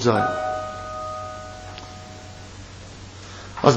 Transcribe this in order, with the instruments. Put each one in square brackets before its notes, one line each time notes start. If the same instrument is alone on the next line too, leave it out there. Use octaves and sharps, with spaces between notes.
[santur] D#5 F#5